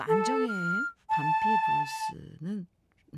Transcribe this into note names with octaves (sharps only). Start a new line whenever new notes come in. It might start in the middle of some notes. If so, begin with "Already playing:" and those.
A4
F6
A5